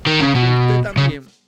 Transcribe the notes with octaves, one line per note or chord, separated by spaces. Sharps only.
D#3
C#3
B2
C#3